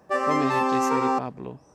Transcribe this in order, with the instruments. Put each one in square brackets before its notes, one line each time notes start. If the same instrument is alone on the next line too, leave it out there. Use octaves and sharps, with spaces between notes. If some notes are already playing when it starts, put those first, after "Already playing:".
[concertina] C4 G4 D5
C6
A5
A#4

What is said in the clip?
Come che sei Pablo?